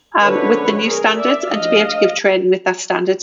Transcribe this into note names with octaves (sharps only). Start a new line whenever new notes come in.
D3 F3 G#3 C#4 B4 C#5
G#4 A#4
D5 E5
F3 A3 D4 D#5 F5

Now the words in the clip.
um, with the new standards and to be able to give training with that standard.